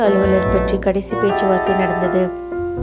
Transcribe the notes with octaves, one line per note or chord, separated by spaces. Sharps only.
B2 E3 F#3 A3
A#2 F#4
E4 F#4 G#4 A4 D#5 A5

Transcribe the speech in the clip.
அலுவலர் பற்றி கடைசி பேச்சுவார்த்தை நடந்தது.